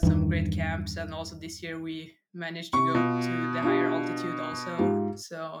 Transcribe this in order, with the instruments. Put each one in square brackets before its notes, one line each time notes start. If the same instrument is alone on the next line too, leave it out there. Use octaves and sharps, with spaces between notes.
[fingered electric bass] E2 G2 D#3
[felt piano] C3 [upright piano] C#6
[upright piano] B2 [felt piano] F4
[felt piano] D4 F4 G4
G#2 F4 G4